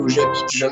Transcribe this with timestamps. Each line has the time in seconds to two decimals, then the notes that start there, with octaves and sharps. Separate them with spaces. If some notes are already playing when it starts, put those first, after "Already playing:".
Already playing: C2 C3 E3
0.19 C5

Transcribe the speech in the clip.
où j'habite. J'en